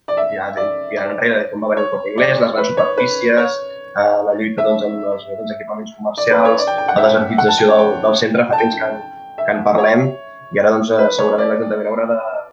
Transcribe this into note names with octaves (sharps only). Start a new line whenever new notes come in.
D5
E5
D5
D5
C#5
D5
B4
C#5
B4
C#5
E5
D5
B4
C#5
D5
G5
G5
F#5
E5
F#5
A5
G5
C#5
G5
A5
G5
E5
C#5
B4
C#5
D5